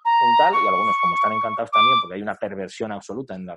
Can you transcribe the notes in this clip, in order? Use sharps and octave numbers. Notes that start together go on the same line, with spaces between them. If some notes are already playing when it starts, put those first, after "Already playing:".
A#5
C#6
D6